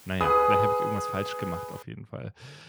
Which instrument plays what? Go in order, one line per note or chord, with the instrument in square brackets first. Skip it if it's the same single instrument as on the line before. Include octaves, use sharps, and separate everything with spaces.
[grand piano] G#4 B4 D#6